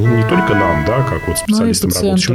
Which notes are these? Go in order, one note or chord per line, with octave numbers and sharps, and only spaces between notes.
A3 E5
E4 F#5
F#5
E4 E5
E4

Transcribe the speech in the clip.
не только нам, да, как вот ну, специалистам ну, работающим.